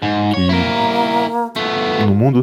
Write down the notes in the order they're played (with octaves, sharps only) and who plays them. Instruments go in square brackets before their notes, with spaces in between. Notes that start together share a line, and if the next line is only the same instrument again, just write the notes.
[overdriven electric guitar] G#2
C#5
[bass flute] A#3 [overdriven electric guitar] E4 A#4
[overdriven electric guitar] A3 B3 [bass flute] F4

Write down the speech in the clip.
que no mundo